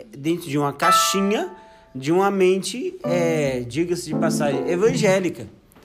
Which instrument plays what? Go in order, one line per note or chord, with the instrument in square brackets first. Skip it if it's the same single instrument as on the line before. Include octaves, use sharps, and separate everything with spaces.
[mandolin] E5 A5 D6 E6
[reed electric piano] D3 B3 D5
C2
D#3 A3 C4 C#4 E4 F4
C4 F4 F#4 G#4 A4 B4
D3 D#3 F3